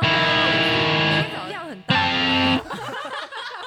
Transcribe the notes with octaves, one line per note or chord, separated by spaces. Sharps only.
D#3 E4
C4 A5